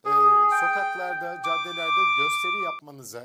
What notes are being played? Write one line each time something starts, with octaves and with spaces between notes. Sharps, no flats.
G#4
G5
D6